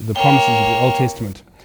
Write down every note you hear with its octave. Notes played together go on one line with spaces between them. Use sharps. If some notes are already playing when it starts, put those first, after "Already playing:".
A#3 C#5 G5